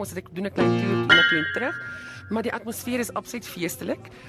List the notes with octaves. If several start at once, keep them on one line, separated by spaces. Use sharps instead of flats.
A#2 F3
F6 G6 G#6 A#6 C7 F#7